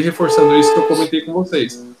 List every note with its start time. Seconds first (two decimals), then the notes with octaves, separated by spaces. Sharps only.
0.20 G#4 A4